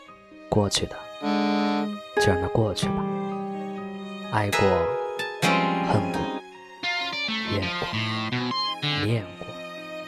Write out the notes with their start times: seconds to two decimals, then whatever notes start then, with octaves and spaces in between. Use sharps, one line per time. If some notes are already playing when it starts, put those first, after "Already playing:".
1.23 D3 G#3
2.17 G#4
2.82 G3
4.52 G#4 A#4 B4 E5
5.19 A5
5.42 F3 G3 G#3 C4 C#4
6.14 D#4
6.83 F4
7.13 D5
7.28 A3
7.62 F3
7.93 A2
8.32 B2
8.51 C6
8.83 D3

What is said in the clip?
过去的就让它过去吧。爱过，恨过，怨过，念过，